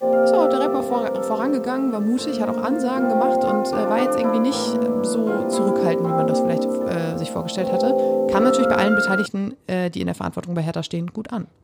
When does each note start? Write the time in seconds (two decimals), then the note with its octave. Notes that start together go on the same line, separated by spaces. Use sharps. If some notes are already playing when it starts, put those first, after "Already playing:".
Already playing: C3 F3 A#3 D5
0.13 F5
0.38 E5
0.64 G2 F3 A3 D5
0.90 A#4
1.15 A4
1.41 D3 A3 C5
1.67 E5
1.93 D5
2.18 A#2 A3 C5
2.44 A#4
2.70 F4
2.95 C3 G3 A#3 F4
3.21 F4
3.47 F4
3.72 D3 F3 A3 D4
3.98 D4
4.24 E4
4.50 A2 E3 A#3
5.27 C3 G3 A#3 F4
5.53 E4
5.67 E4
5.79 D4
6.04 A#2 G3 A#3 C4
6.30 D4
6.55 D4
6.81 A#2 F3 A3 A4
7.58 C3 E3 A3
8.35 D3 F3 A#3 E5
8.61 F5
8.87 F5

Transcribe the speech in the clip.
ist auch direkt mal vor, vorangegangen, war mutig, hat auch Ansagen gemacht und äh, war jetzt irgendwie nicht so zurückhaltend, wie man das vielleicht äh, sich vorgestellt hatte. Kam natürlich bei allen Beteiligten, äh, die in der Verantwortung bei Hertha stehen, gut an.